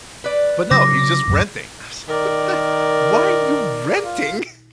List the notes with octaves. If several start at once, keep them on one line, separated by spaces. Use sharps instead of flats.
B4 D5
C#3 F#3 D6 A#6
D1 F#2
D#3 A#4 D5
F4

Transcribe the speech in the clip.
but no, he's just renting. I was like, what the? Why are you renting